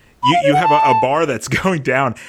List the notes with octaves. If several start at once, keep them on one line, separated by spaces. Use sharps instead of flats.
B5
F5
C#5
F#5
A5